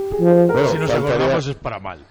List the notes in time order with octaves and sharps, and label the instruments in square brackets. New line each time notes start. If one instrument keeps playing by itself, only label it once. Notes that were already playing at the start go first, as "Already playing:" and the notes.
Already playing: [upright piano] G4
G#4
[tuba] F3
[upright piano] C5
A#4
G#4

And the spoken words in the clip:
Bueno, si nos faltaría, acordamos es para mal.